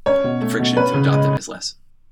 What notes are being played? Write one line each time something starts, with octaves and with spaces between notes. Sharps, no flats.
C#4 C#5
B2
A3
B2
C#4 B4
C#3
G#3